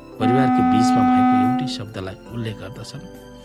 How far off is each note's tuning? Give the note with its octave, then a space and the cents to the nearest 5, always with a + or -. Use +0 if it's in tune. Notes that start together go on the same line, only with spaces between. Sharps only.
B3 +40